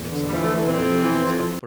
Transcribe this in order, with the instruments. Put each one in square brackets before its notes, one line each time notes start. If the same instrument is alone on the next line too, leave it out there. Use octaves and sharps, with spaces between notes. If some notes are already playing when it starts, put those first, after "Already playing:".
Already playing: [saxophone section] E2
D3
G3
E3 F3
A3
E3
C4
F2
E3
F2